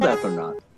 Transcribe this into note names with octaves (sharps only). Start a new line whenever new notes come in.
C4
B3
G#4